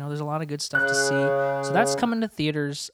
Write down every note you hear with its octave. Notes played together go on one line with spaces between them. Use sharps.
C#3 F#6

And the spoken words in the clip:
know, there's a lot of good stuff to see. So that's coming to theaters.